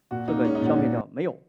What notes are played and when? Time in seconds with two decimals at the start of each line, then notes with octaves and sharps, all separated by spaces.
0.11 A#2 F#4
0.28 A#3 D#4
0.45 G#3 C#4
0.55 D#4
0.61 A#2 F#4
0.78 A#2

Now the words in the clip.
这个消灭掉没有？